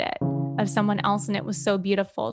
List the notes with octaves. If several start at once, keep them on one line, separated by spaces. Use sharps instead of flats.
C#3 E3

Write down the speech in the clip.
it of someone else and it was so beautiful